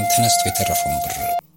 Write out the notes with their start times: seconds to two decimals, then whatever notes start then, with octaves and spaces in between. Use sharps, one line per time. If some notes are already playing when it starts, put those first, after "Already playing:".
Already playing: F5
0.45 F#5
0.54 F5
1.06 F#5
1.17 F5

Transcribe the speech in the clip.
ተነስቶ የተረፈውን ብር